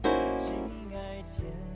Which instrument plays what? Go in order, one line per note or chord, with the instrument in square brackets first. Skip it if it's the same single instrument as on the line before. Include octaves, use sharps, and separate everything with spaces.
[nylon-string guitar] A#3 C#4 D#4 E4 F#4 C5